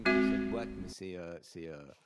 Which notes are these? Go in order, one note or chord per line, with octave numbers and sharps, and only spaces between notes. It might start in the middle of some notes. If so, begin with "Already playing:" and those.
G#3 C4 F#4 E5